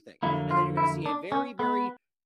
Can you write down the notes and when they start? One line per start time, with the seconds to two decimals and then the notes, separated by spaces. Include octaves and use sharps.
0.23 F2 D3 F#3 A#3 E4
0.51 F4
0.77 E4
1.06 D4
1.32 C#4
1.59 B3